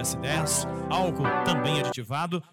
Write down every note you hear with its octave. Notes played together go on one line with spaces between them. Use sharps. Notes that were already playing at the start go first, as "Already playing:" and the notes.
Already playing: E2 C3 G3
E2 C3 G3
B2 F#3 B3 D4 G4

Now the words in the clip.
S10, álcool também aditivado